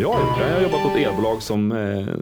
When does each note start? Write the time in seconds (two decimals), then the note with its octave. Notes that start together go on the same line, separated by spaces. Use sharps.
0.13 C#2 B2 B5
0.34 G3
0.72 A5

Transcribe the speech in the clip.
jag har gjort. Jag har jobbat på ett elbolag som eh,